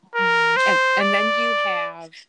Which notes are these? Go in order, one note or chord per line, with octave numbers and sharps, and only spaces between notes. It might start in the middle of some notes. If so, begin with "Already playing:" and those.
A#4
C5
D5